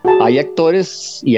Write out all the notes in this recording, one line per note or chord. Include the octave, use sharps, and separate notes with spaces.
F#4 G#4 A5